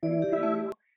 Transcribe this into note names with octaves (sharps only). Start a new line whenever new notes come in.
E3 E4 D5
G4
E4 E5
A3